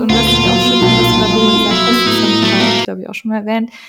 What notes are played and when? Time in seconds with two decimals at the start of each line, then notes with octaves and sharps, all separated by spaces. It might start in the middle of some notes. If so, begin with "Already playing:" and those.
Already playing: B3
0.09 D2 F4
0.27 A#2 F4
0.45 F#3
0.64 B3
0.81 B1
0.98 A#2
1.17 F#3
1.35 A3
1.52 C2
1.71 F#3 E4
1.89 B3
2.06 A2 D#4
2.24 A2
2.42 F#3 A3
2.59 A#3 B3